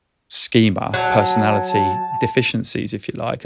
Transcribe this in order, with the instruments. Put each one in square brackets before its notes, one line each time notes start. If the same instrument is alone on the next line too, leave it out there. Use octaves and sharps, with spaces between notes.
[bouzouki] F#3 [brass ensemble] A5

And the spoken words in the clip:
schema, personality deficiencies, if you like.